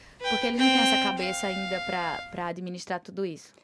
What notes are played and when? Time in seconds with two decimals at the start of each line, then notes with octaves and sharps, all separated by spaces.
0.20 B4 G5
0.57 C4 G5
1.18 F5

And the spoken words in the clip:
Porque eles não têm essa cabeça ainda para administrar tudo isso.